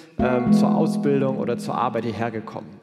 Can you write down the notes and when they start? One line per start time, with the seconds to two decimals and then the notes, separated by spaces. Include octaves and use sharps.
0.19 A3 B3 F#4 E5 F5
0.46 E3 G#3 A3 B3